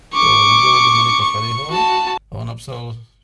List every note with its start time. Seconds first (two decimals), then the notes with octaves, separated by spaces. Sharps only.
0.13 C#6 D6
1.21 C#6
1.71 F#4 A5